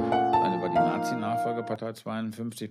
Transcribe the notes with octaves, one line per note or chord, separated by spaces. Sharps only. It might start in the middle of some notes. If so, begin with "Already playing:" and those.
Already playing: A#2 A3 C#4 F4
F#5
A5
F3 A#3 D#4 F5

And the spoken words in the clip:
Das eine war die Nazi-Nachfolgerpartei 52.